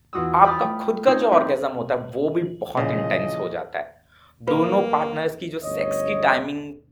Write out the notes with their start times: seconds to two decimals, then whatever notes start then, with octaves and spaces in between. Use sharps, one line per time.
0.13 E2 F4 F#4 D#6 E6
0.44 G5 B5 D#6 F6 A6
0.64 A3
1.07 C4 C#4 D#4 F4 C5 C#5
1.31 C4 C#4 D#4 B4 C5
2.77 A#2 C#3 E3 F3 D#5
4.47 A#3 F4 B4
5.63 G1 D2 C#4 C#5 D#5